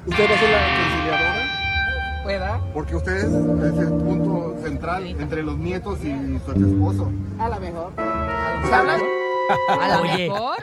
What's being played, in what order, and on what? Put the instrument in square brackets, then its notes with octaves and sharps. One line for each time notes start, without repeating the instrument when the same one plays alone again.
[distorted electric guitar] F4 G4
G5
[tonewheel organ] E3 A#3 D4
[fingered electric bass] G2
[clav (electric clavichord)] A3 E4 C#5 [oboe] E5
[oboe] A#4
[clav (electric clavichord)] F#4 G4 [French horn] C5 [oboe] C#6
[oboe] B5
[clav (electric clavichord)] C#4 A4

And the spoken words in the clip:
¿Usted va a ser la reconciliadora? ¿Pueda? Porque usted es, es el punto central entre los nietos y su ex esposo. A lo mejor. A lo mejor. A lo Oye, mejor.